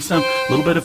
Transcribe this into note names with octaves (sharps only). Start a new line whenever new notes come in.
C5 G5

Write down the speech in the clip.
some little bit of